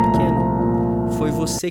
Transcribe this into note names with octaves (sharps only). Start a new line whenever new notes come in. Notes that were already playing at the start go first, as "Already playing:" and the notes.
Already playing: C2 A#2 F3 A3 A#5
C2
F3
A#2